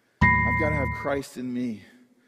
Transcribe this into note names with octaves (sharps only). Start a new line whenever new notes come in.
D#2 A2 F#3 B5 A#6 C7